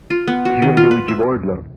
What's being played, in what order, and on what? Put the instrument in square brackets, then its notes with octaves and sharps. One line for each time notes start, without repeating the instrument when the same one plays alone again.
[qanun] F4
B3
F#4
D#3
F4
B4
E5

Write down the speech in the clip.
qui jouent avec des Ouija boards, là.